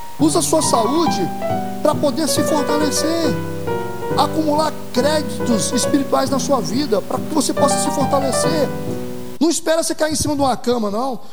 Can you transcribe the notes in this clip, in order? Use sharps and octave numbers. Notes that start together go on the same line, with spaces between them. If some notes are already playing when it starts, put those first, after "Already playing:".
Already playing: A#5
F#2 D3 F#3
B5
B2 G3 A#5
B5
C#6
B5
B2 G3 G5
E5
B2 G3 F#5
B2 F#3
C#5
B2 G3 D5
C#5
B4
A#4
G2 F#3 B4
D5
C#5
G2 E3 G3 B4
A#2 F#3 A#4
A#4
G2 D3 G3 B4
B2 G3
G2 E3 G3 B4
G2 E3 G3 B4
C#5
B4
B2 G3 C#5
E2 B2 G3
B2 F#3
B2 G3
E2 B2 G3 D5
G5
A#5
G2 D3 G3 G5
F#5
E5
D5
E2 D3 G3 B4
B2 F#3